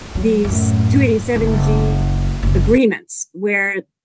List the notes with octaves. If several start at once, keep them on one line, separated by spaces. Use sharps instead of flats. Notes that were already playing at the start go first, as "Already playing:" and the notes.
F#3
F#2 A2
F#1
F#1